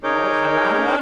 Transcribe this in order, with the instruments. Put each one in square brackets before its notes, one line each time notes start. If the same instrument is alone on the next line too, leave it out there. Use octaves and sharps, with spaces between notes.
[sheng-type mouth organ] D#4 G#4 A#4 C#5 D6 G6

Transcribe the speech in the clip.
No, ojalá.